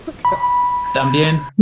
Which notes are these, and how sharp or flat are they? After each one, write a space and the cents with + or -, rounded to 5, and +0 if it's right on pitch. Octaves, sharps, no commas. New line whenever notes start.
B5 -10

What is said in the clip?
También.